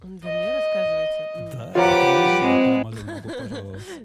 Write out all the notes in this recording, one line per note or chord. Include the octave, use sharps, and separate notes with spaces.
D#5
F3 F4 G4 B4 C#5 F#5 A#5 D6
G#3 C4